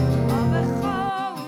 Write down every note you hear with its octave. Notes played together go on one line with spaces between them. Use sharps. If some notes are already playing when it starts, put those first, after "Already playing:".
Already playing: E2 C3
A#3
F2 C3